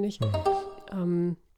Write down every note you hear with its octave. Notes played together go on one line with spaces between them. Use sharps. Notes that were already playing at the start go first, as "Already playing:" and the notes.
C#5
D#4
G4